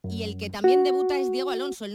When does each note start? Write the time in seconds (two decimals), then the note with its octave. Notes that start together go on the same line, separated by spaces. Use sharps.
0.04 F#2
0.64 F#4